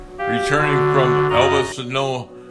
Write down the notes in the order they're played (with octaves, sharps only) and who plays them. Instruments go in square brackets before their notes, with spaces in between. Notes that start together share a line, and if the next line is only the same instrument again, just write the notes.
[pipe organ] G4 [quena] F5
[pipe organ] D3 [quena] F#4
[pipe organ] F#2 D#5 A#5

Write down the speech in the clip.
returning from Elba no